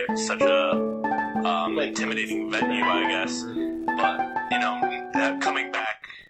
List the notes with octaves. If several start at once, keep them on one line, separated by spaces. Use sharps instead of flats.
A3 A5
D4 G4 C#5
A3 D5
D4 G4 A5
G5
A5
A3 G5
E4 G4
A3
E4 G4
B3 A5
B5
E4 G4
A5
B3
E4 G4
B3 A5
G5
F#4 G5
A5
B3 F#5
F#4 G5
C#4 A5
F#4 G5